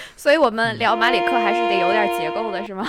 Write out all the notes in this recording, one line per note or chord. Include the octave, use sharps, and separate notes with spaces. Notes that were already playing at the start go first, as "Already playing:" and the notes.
F4 A#4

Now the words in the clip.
所以我们聊马里克还是得有点结构的，是吗？